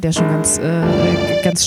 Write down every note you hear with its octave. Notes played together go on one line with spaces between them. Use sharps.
A#1 G#3
C#2 F#2 E3 F3 G3 A3 D5